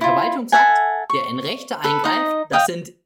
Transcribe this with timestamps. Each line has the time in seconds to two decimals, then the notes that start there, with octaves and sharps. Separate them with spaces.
0.01 E4 F4
0.52 A4 E5 F#5 G#5
1.10 C#6
1.84 A4 B4
2.04 D#4 D#5
2.53 D#5 F5 G5